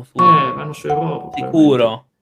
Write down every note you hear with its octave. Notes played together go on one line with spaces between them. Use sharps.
C#6
F#5
F#5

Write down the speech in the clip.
Su... Eh, vanno su Europa. Sicuro.